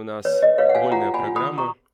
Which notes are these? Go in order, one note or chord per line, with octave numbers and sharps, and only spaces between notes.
B4 C#5
D#5
B4 C#5 F5
F#5
F5 G#5
F4 F#5 A#5
G#5 B5
F4
B5 D#6
A#5 C#6